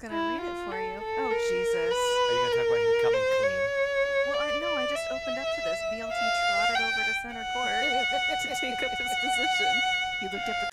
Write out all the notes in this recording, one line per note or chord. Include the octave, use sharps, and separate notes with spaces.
E4
F4
A4
A4
A#4
B4
A#4
C5
C#5
D5
D5
E5
F5
G5
F#5
F#5
F5